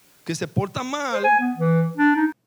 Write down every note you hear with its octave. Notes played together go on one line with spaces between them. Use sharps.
C5
G#5
B3
E3
D4
D#4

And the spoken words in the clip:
que se porta mal.